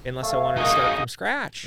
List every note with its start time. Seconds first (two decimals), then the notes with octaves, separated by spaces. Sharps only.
0.22 A3 C#5 F5
0.57 A#3 D#4 F#4 G#4 D#5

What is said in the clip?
unless I wanted to start from scratch.